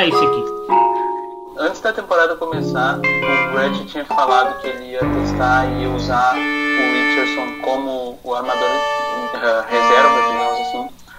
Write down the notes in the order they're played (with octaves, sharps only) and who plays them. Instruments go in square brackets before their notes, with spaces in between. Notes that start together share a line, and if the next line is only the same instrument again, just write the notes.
[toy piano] F4 G#4 D5 F#5 D#6
D4 F4 F#4 F5 G#5 A#5
[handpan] C#3 F3 D4
[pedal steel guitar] C5
[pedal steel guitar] B4 D5 F5 [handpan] C5
[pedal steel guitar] G3 C#4
[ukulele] A5
G4
C#5
C5
[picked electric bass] G1 D3
[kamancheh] D4 A4
[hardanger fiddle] A4 D5
A#3 D5
F#5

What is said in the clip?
aí, Sequin. Antes da temporada começar, o Brett tinha falado que ele ia testar e ia usar o Richardson como o armador uh, reserva, digamos assim,